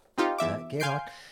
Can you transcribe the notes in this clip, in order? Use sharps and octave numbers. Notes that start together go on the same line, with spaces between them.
C4 D#4 F4 G4
E2 E5 D6
F5 G#5 C6 G6 C7 D7